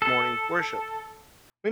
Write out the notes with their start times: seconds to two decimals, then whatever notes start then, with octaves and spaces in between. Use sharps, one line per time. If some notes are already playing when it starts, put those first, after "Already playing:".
0.02 A4